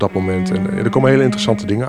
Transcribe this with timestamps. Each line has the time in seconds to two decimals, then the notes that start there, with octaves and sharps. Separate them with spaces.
0.10 F#3
0.49 G3
0.88 G#3